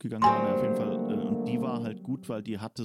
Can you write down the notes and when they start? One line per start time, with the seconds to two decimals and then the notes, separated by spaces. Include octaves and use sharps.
0.22 D3 F#3 G3 A3 A#3 C4 G#5 C6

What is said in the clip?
gegangen war. Naja, auf jeden Fall. Äh, und die war halt gut, weil die hatte